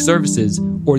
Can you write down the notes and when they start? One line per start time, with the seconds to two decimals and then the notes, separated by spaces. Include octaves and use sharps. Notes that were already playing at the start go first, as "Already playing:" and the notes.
Already playing: D4
0.14 G3
0.35 G2
0.58 G3